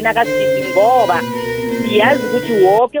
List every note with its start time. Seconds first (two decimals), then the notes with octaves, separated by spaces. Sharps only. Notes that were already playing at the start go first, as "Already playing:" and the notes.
Already playing: D#3
0.24 D3 C5
0.42 C#3
0.60 C3 C5
0.97 B2 B4
1.15 A#2
1.33 B2 A#4
1.46 B2
1.58 C3
1.66 A#2
1.70 B2 C5
1.82 B2
1.96 C#3
2.08 D3 B4
2.25 D3
2.43 E3 A#4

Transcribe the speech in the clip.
nakasidisi ngoba siyazi ukuthi wonke